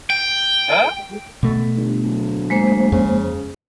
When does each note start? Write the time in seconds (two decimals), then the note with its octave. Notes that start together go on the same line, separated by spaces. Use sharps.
0.10 G5
1.43 B2 A3
1.77 G1
2.04 D1
2.50 G#3 A#3 C5
2.92 F2 C#3